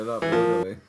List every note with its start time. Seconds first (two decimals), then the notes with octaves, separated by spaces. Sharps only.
0.22 E3
0.32 F3 A#4